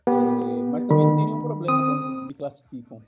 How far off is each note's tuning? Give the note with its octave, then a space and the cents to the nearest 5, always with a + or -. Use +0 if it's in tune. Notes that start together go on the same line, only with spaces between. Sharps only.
B3 -20 G4 +0
D#3 -40 B5 -25
C4 +0 D#6 +0